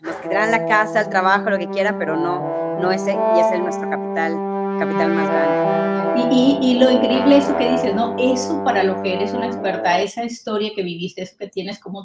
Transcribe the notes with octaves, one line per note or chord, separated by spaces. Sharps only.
E3
E3
G3
G3
D3
E3
G3
A3
G3
E3
G3
E3
G2
A2
G2
E2
G2
A2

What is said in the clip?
Nos quitarán la casa, el trabajo, lo que quieran, pero no, no ese, y es el nuestro capital, capital más grande. Y, y, lo increíble eso que dices, ¿no? Eso para lo que eres una experta, esa historia que viviste, eso que tienes, cómo